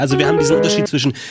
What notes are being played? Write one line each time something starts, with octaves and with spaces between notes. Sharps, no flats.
F#4
G#4
A#4
G#3 B4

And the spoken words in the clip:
Also wir haben diesen Unterschied zwischen